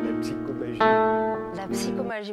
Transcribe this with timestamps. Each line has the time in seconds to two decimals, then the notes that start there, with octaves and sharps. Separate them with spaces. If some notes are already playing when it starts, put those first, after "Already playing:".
Already playing: A#2 A3 D#4
0.81 A3
1.69 A#2 G3 A#3